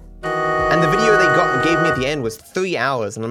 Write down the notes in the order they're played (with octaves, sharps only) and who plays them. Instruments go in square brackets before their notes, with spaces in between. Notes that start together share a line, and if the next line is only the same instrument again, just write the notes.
[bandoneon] D#3 E3 F#4 D#5 F#6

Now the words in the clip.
And the video they got gave me at the end was three hours, and I'm